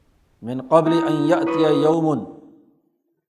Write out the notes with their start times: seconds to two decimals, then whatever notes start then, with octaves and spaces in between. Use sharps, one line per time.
0.86 D#4 E4
1.46 B4 C#5 D#6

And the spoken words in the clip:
من قبل عطیہ یومن